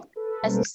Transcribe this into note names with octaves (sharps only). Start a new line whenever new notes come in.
A4 B4
B2 G3 A#3 C#4 A#4 C5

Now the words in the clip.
Es ist